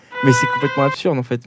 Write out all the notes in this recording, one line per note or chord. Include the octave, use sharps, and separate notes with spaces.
B4
C5